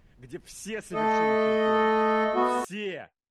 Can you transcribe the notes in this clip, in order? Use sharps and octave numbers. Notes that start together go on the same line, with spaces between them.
A3 A4 D#5
B3 F#4